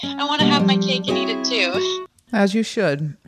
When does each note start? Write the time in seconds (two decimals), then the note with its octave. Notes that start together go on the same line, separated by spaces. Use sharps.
0.03 C#4
0.39 B2 G3 A#3 D4 F5 F#5
0.59 F3 G3
1.08 C4 E4 F#4 G#4 C#5
1.74 F#4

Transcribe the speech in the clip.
I want to have my cake and eat it too. As you should.